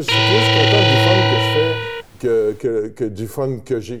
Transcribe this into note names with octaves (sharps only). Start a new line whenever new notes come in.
A2 A#4 B4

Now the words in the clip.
Je suis plus content du fun que je fais que, que, que du fun que j'ai.